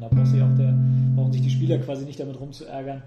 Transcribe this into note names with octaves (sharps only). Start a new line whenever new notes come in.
C3 A3